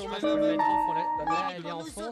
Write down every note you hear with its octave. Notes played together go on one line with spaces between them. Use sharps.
D#4 D5
A5 A#5
G#5 D6